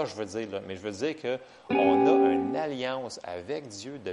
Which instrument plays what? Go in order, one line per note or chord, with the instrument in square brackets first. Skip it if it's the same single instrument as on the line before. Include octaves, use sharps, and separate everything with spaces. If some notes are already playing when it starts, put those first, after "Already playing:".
[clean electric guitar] B3 C#4 G#5 [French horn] G4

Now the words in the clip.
que je veux dire, mais je veux dire qu'on a une alliance avec Dieu de